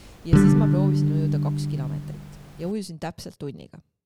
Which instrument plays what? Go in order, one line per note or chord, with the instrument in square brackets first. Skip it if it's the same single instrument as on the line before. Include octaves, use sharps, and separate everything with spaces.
[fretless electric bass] D3 G3